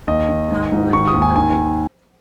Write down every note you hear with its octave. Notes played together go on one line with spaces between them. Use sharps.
D#2 D#5
D#3
G#2
G#2
D#3 C#6
D#6
D#2
G#5
D#3 G#5